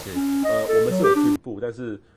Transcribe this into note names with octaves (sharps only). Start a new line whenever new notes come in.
C#4
D#5
A4
F#3
G4
D4